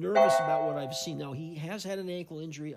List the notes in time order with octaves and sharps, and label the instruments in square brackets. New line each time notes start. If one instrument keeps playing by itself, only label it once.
[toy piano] C5 E5 F#5 G5 A#5 C#6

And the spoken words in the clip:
nervous about what I've seen. Now he has had an ankle injury.